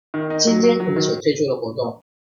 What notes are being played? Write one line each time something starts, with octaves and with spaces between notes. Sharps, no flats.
D#3
D#4
F#3
F#3
F#3
D#3